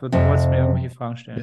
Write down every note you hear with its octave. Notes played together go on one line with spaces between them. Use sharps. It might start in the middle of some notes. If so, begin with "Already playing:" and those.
F2 C3